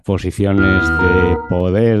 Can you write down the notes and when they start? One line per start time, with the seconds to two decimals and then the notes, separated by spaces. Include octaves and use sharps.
0.58 D#2 B3 E4 F6
0.99 A#4 A#5